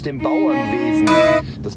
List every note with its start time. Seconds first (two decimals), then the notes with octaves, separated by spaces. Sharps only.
0.19 D#4
0.49 C#4
0.79 D#4
1.07 E4 B4 D#5